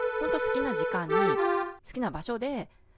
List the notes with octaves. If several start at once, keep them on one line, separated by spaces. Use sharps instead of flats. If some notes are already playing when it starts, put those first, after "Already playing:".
Already playing: A4 B4
G4 A4
F4 G4